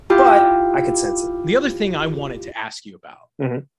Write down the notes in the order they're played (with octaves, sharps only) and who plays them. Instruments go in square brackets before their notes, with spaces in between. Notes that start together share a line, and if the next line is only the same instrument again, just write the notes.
[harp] E4 F4 G4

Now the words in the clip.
but I could sense it. The other thing I wanted to ask you about mm-hmm.